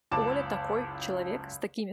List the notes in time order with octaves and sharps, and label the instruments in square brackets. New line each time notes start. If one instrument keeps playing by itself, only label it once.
[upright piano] F#1 C#2 A5 D6 E7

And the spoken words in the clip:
Оля такой человек с такими